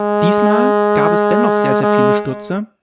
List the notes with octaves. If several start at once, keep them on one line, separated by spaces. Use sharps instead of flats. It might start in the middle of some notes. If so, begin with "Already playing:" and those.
Already playing: G#3
G#3